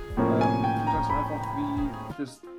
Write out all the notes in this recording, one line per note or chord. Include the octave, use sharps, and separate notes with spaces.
A2 F3 A#3 C#4
G#5
G5
A#5
B5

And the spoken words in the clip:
Ähm, du sagst mir einfach, wie das